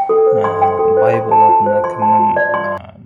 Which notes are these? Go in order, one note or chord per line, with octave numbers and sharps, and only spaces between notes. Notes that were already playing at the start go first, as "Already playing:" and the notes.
Already playing: G5
A4
C5
C6
G5
A4
C5
C6
A5
F4
C5
C6
A5
F4
D5
C6